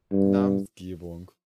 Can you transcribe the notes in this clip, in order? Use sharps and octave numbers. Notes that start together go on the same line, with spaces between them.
G2